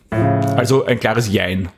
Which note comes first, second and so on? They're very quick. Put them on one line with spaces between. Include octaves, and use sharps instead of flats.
A2 F3 C#3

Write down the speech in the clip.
Also ein klares Jein.